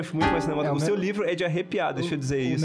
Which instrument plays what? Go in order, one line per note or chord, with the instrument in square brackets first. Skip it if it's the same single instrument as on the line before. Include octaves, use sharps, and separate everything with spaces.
[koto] C#4 D4 G4 G#4